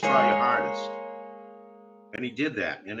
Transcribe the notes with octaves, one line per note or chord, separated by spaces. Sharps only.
G#3 A#3 C#5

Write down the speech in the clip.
try your hardest. And he did that. And